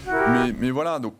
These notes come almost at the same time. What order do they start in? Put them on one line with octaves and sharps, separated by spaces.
F#4 E4 A#4 G4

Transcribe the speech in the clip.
Mais, mais voilà, donc